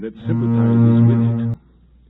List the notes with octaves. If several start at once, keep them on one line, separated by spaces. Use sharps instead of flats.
A#2